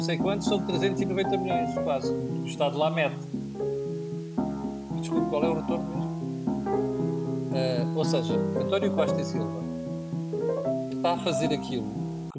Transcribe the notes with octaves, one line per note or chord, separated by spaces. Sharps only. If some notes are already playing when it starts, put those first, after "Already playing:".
Already playing: E3
C#2
C#2
C3
C#2
C3 G5
E2 F5
E2 C#5
C3 A#4
E3
E3
E3
C#3
C#2
G4
C#3 G#4
E3
E3
C#2
C#2
E3
E4
C#2 F4
C#2
C#2
E3
C3
C#2
G4
C3 G#4
E3
C3
E3
E3
E3
G2 A#4
G2 C5
G2 C#5
C5
E3 C#5
E3
E2
E3
E3
G#4
E3 A#4
C5
C#5
C3 E5
C3
C2
E5
C2 F5
C2
E3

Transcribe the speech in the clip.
sei quantos, são 390 milhões, quase, que o Estado lá mete. Desculpe, qual é o retorno mesmo? Uh, ou seja, António Costa e Silva está a fazer aquilo que